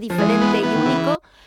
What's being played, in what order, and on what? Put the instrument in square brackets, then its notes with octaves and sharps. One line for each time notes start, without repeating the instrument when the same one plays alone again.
[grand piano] F3
[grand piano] E3 [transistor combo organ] G#3
[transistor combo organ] B3
[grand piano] E3 [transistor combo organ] B3
[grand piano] D#3
[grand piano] C#3 [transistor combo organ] E3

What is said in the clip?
diferente y único,